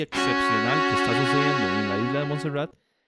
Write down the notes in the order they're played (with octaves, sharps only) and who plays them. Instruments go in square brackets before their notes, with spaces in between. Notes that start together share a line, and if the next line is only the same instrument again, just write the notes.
[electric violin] C#4 F#4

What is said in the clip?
excepcional que está sucediendo en la isla de Montserrat